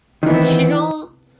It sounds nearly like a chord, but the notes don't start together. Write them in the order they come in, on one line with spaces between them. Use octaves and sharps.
D#3 E3 B3 C4